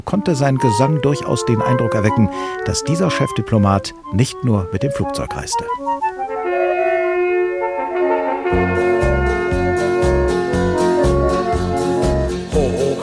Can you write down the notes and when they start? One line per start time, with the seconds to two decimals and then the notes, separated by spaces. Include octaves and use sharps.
0.08 D4
0.32 F4
0.57 G#4 A#5
0.82 B4
1.07 F4
1.32 A4
1.57 C5 B5
1.81 F4
2.06 C#4 B5
2.30 F#4 C6
2.55 A4
2.80 C#4
3.04 E4 C6
3.29 G4
3.54 C5
3.79 E4
4.03 D4 C6
4.28 F#4 C#6
4.53 A4
4.77 C#5
5.02 C#4 G#5
5.27 F#4 G#5
5.52 A#4 A#5
5.68 B5
5.76 C#4
5.85 A#5
6.01 F#4 A5
6.17 G5
6.26 A4
6.34 F#5
6.50 C#5 F5
6.58 E5
6.66 D#5
6.74 F#4 E5
7.00 F4
7.25 A4
7.49 C#5
7.74 F4
7.88 E5
7.98 C#4 D#5
8.23 F#4
8.48 A#4
8.73 C#5
8.98 E4 D5
9.22 G#4
9.47 C#5
9.63 C#5
9.71 E4
9.80 D5
9.96 D#4 C#5
10.21 G#4
10.46 B4
10.70 D#4
10.95 C#4 D5
11.20 F#4 D#5
11.44 A4 F5
11.69 C#4 F5
11.94 E4 D#5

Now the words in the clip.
konnte sein Gesang durchaus den Eindruck erwecken, dass dieser Chefdiplomat nicht nur mit dem Flugzeug reiste. Hoch